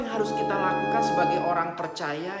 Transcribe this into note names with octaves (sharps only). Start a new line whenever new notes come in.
D2 D#4 G#4 C5 G#5